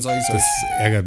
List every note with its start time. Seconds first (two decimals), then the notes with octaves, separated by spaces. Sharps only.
0.08 F5
0.24 G5
0.40 G#5
0.55 G5
0.71 F#5